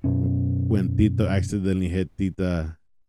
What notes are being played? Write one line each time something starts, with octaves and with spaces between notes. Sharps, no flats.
F#2 B2 C#4